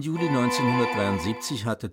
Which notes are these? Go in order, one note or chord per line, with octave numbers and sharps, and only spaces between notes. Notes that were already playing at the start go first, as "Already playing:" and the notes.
B3 F4 A5 B5 C6 D7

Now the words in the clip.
Juli 1973 hatte